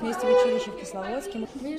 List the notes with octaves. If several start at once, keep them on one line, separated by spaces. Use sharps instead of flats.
B4